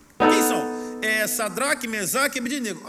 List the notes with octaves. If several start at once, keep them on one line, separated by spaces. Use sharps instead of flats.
B3 D#4 A4 F#5